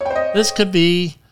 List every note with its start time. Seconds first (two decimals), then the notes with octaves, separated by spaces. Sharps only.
0.01 C#5
0.05 G5
0.10 C5
0.15 D#5